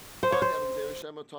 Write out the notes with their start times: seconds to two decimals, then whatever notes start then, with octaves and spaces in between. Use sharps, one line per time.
0.23 C5
0.32 C#5
0.42 C5